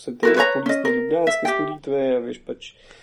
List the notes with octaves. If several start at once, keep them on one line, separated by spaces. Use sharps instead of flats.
E4 F#4 A#4
B4 C#5 D5 A#5
C#4 D#5
A#4
E5
G4 G5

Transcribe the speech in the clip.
vse te koristne ljubljanske storitve, veš pač